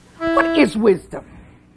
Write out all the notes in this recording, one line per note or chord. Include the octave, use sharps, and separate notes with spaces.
E4